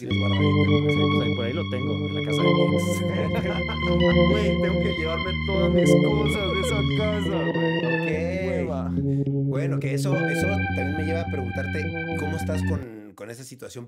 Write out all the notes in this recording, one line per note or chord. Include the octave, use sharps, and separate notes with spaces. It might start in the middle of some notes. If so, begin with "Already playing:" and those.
G2 C#6
B5
D3 C6
D3 C#6
C#6
G2
G2
G2
D3
D3
C#6
F3 C6
G2
F3
D#2
D#2
F3
B5
D#2 C6
F3
D#2
D#2
D#2
F3
B5
D3 C6
D#2
C#6
D#2
C6
C#3 C#6
C6
F2 C#6
C6
B5
E3
A#5
E3 A#5
E3 A5
F2
F2
F2
C#3
C#3
C#3
C#3
E3 G5
F#2
F#2
F#2
F#2
F#2
E3
F#2
F#2
A#5
A5